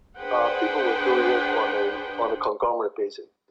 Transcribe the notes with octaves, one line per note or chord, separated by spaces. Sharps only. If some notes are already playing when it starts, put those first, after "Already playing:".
D4 G#4 B4 C5 F#5 G5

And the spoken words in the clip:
uh, people were doing it on a on a conglomerate basis,